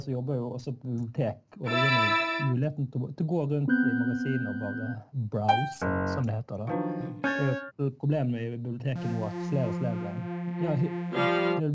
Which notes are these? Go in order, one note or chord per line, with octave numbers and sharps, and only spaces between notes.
E4 E6 A6 D7
B3 C4 F#6 G6
G5
F#1
D#3 F3 F#3 D4 B4 F5
C#4 C#5 F6 G6 A6
F3
F3 G3 F5